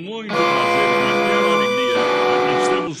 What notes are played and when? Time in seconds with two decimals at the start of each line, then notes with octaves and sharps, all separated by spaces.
0.30 G#3 F4 B4 D6
1.96 D4 F#4 G#4